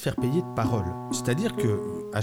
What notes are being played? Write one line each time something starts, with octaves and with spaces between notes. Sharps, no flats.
B2
B2
B2
G#3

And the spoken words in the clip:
faire payer de parole. C'est-à-dire que à